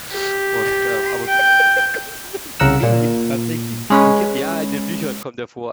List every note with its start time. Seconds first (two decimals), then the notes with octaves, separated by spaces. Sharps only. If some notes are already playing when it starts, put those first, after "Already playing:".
0.12 G4
1.28 G5
2.60 C2 C#3 A#4 F#5 E6
2.83 A#2
3.90 G#3 C#4 B4